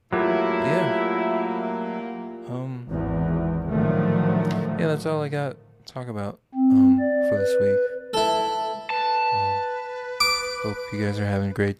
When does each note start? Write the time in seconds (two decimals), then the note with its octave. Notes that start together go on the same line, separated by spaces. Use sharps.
0.13 A#2 F#3 A3 A#3 E4 F4 G4 A#4
2.88 G#1 E2
3.69 A2 D3 D#3 F3 F#3 A3
6.54 C4
7.00 D5
7.37 B4
8.13 E4 A4
8.90 B4 A5
10.20 D6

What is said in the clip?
but yeah. Um. Yeah, that's all I got to talk about um for this week. Um, hope you guys are having a great